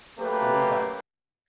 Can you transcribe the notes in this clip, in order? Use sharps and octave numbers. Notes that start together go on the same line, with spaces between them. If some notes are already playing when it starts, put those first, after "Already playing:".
F#2 A3 A#3 G4 B4